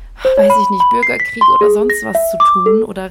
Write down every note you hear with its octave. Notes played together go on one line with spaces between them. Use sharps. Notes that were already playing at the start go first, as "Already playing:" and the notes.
C5
C#5
B5
B5
C7
B6
C6
G#4
A#6
E5
D6
A4